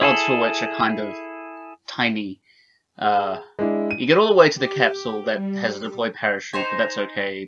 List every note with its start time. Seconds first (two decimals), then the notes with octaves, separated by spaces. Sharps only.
0.01 E4 G#4 A4
3.04 G#4
3.59 G#3 D4 E4
3.91 D#7
4.60 G4
5.32 G3
6.53 D#4 C5 G#5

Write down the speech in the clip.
odds for which are kind of tiny. Uh, you get all the way to the capsule that has a deployed parachute, but that's okay